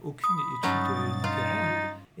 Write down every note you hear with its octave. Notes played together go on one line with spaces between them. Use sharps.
B5 D#6
G2 F#3 C#4 D#4 A6
D#4 F4